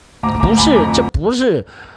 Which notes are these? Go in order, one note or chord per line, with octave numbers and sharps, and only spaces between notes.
D2 A#5 D6
A#5 D6
D2
G#5 B5
F2 A#5 D6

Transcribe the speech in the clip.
不是，这不是。